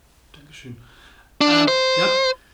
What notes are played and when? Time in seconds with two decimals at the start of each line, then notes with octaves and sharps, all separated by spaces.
1.41 D4
1.68 C5